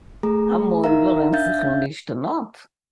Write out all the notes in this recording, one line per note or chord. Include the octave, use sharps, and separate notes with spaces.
A3 G#4 A#5
D#4 A#4 E5 F5 A#5
D4 E5 F5 G6 A6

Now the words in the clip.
המון דברים צריכים להשתנות.